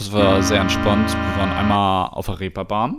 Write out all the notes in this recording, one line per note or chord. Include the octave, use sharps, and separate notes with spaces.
E2 A2 G3 C#4 D#5 C6 F6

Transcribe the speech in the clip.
Das war sehr entspannt. Wir waren einmal auf der Reeperbahn.